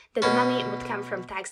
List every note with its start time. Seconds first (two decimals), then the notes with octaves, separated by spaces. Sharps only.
0.22 B2 C#4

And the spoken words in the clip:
that the money would come from tax